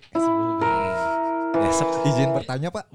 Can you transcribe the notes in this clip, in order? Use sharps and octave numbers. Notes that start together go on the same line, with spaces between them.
E4
A#4
E3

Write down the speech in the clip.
10 B. Hmm. Ya sok. Izin bertanya Pak.